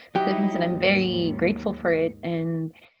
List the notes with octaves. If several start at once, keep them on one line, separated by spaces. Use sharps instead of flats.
F#3 D#4 E4 G4 D#5
D#2 G#2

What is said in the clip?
Philippines, and I'm very grateful for it. And